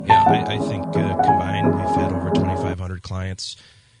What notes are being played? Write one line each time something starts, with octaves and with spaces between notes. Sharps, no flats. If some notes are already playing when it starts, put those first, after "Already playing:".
Already playing: G#1
A5
F#2 E3 G#3 F#5
G#1
F#2 E3 G#3
F#5
G#1 G#5
F#2 E3 G#3
G#1
F#2 E3 G#3